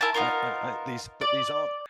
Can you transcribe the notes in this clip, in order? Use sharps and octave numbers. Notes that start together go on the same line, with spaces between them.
E4 A#4 G#5 A5
B3 D#4 F4 A#4
D5